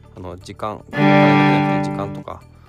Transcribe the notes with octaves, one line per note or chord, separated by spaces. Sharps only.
D3 G3